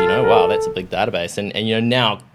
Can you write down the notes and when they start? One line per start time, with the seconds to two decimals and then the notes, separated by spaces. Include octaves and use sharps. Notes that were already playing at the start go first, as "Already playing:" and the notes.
Already playing: F4 A4
0.24 A#4
0.31 A4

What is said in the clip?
You know, wow, that's a big database, and and you know now